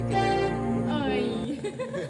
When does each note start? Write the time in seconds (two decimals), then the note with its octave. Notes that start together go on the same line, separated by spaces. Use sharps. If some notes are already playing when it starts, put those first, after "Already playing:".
Already playing: A#1 A#2 F3
0.13 G4
1.05 C#2 C#3 F3 G#3